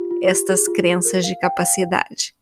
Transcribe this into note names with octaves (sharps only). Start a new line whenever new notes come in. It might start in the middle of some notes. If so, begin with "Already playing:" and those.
Already playing: F4 G4
F4
G4
G#4
F4
A#4
F5
G5
F5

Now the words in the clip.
estas crenças de capacidade.